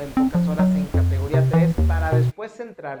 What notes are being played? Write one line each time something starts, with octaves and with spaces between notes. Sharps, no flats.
C4
F3
F#3
F2
C3
E3
D#2
B2